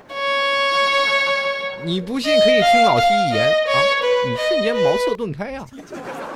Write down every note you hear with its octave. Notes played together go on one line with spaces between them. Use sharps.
C#5
D#5
F5
F5
D#5
C#5
B4
D#5
B4